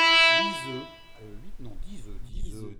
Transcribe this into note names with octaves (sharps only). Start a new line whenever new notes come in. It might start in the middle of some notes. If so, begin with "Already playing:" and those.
Already playing: E4